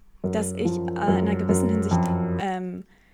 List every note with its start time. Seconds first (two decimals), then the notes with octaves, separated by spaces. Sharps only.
0.24 F#2
0.65 F3
1.08 F#2
1.49 F#2
1.91 F2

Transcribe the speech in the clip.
dass ich äh, in einer gewissen Hinsicht, ähm,